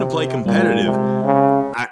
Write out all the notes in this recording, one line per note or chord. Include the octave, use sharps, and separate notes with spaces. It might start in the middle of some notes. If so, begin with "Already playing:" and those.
Already playing: C3
A#2 G3 A#3
G#3
G#3
C3
C#3